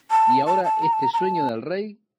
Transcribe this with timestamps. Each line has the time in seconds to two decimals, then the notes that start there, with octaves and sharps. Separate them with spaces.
0.11 A5
0.47 A5
0.64 A5
0.83 A#5
0.93 A5
1.03 A#5
1.13 A#5
1.18 A5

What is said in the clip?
y ahora este sueño del rey